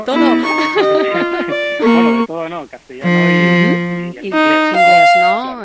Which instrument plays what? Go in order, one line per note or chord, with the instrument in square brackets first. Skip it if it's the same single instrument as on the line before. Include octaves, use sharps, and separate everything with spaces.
[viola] B3 E4
D#4 C#6
G4 D#5
F4
D5
A#3 C#6
[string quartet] F3
[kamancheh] D#4
F5